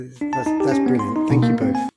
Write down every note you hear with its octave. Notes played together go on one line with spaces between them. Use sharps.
D4
A5
D#4
G4
C#4
B3
C6
D#4
B2
A#3
C4
G#5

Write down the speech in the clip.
That's that's brilliant. Thank you both.